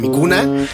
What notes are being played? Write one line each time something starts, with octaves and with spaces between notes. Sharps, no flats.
C3
C#3